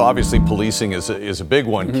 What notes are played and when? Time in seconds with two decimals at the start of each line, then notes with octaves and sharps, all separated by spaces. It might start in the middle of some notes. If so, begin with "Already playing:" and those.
Already playing: G2
0.20 E3
0.35 E3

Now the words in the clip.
Obviously, policing is a, is a big one, mm-hmm.